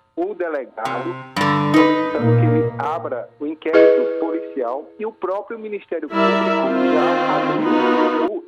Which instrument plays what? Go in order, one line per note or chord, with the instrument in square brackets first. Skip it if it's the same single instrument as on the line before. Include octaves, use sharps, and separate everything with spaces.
[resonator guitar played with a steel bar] C3
G2 D3
D#4 B4
[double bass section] A#2 A#3
[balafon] E4 G#4 B4 D#5
[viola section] G3 E4 A#4 D5 E5
D#3 C4 F4 C5
B3 D#4 F4 F#4 A#4 B4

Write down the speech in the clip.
o delegado solicitando que ele abra o inquérito policial e o próprio Ministério Público já abriu o